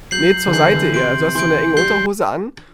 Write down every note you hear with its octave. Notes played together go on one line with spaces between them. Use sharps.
F#3 G6 C7 F#7
D3
E3 G6 C7 F#7
D3
C3 C6 G6 D7
E3 C6 G6 D7
G3 G6 C7 G7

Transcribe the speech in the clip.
Nee, zur Seite eher. Also hast du eine enge Unterhose an,